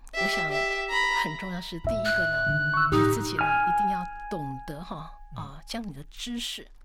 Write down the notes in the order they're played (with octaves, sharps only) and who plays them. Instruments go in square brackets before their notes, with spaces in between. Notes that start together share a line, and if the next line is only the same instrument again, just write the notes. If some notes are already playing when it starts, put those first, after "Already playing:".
[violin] G4 E5
G4 E5
A#5 B5
[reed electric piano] A2 E5 [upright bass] D#4 F4
[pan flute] F#6
[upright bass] D3 D#3
[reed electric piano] C#6 E6
[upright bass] A2 [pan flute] D#4 [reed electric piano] G4 D#6
[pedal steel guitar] G#5 F6